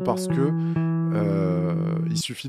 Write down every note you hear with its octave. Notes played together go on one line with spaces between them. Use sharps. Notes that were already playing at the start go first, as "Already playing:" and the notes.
Already playing: F#3
E3
E3